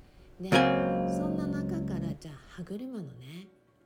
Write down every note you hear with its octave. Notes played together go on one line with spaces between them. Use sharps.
C#2 F#3 A#3 C4 G#5